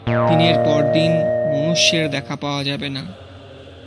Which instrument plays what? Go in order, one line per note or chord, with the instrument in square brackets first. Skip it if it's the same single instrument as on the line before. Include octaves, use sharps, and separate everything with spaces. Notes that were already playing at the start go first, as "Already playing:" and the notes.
[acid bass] A#2 [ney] D#5